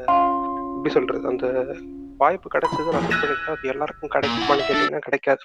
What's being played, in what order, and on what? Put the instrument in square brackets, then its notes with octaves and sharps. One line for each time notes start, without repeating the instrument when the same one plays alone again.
[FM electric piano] C#4 F4 [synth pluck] F5 [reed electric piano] C6
[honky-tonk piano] B5
E2 A#2 F3
E6 F#6 G#6 A#6 D#7 E7
[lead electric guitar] A#2
E4 F#5
E5
[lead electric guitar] D4 [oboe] A4